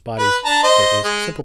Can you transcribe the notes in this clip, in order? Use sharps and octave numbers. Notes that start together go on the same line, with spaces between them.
B4
D4 A5 A#5
C5 D#5
G#3